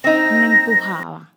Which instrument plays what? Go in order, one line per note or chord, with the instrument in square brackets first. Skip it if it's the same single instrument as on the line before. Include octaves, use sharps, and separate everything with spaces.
[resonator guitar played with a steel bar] C4 D#4 [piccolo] A#6